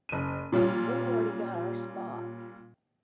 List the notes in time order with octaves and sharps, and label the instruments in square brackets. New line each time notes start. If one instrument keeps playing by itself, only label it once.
[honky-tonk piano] F#1 D#7
A#2 G3 C#4 F4